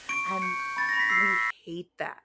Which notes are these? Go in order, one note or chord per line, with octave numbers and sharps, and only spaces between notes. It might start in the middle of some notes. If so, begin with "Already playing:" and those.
C#6 D7
C#6
G6 C#7
G6
B5 A6
B5 A#6
B6
E6 C7
B5